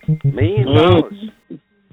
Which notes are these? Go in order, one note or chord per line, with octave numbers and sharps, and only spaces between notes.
D#3
C#3
G#2
B2
A2
G#2